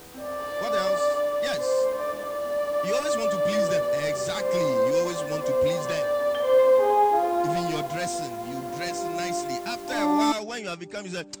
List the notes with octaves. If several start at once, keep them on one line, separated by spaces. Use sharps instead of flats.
D5
C5
D5
D5
C5
D5
C5
D5
C5
G#4
F4
F4
D4